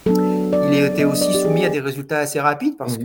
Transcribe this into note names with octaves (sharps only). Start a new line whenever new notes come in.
F#3 B3 D4 A4
D5
F#3 B3 D4 D#5
D5
G4
G#4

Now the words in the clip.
il était aussi soumis à des résultats assez rapides parce mmh.